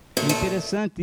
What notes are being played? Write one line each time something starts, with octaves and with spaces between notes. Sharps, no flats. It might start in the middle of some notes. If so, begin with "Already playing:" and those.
A#2 A3
A3